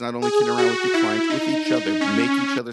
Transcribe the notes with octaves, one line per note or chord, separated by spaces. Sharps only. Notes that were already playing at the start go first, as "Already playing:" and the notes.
G#4
F#4
E4
D#4
D#4
C#4